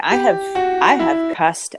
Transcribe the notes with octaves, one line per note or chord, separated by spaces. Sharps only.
G4
F#4
E4